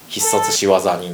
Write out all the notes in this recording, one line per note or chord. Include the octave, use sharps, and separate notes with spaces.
A4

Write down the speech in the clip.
必殺仕業人っ